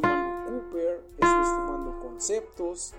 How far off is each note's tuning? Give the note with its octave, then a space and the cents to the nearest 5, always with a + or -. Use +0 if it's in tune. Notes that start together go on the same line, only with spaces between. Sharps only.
F4 +5
F4 -15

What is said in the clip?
Manu Cooper, eso es Fumando Conceptos,